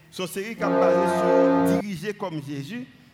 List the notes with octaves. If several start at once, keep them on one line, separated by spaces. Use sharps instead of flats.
F#2 F3